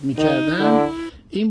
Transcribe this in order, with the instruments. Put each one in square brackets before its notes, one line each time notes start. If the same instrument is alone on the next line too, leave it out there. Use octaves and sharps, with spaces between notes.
[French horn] D#3 [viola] D#4
[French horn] D3 [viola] E4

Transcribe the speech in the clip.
می‌کردن این